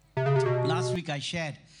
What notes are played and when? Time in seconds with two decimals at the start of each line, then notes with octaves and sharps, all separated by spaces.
0.17 C3
0.26 C#3
0.36 C3
0.46 B2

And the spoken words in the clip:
Last week I shared